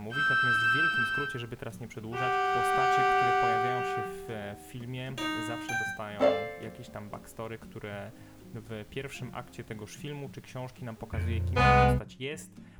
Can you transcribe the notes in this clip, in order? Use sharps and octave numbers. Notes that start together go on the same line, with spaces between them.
E6 G6
G4 F#5
D#4
G5
C4 A4 D5 F5
F2 A#2
C2 G#3 B3